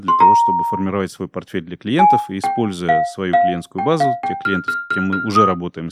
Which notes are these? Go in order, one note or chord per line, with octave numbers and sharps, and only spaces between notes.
C6
A#5
G#5
G5
F5
F5
G5
F5
G5
F6
F6
F6
F6
D#6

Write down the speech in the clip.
для того, чтобы формировать свой портфель для клиентов и, используя свою клиентскую базу, тех клиентов, с кем мы уже работаем,